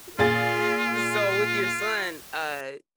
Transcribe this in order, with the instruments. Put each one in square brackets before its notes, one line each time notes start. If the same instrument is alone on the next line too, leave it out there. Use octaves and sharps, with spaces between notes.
[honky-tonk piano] A#2 G#4 A6 [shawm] F4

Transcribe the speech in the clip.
so with your son, uh,